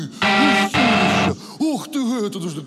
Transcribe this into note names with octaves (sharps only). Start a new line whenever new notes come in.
G3 G#3 G4
F#2 D3 F#3 G#3 F5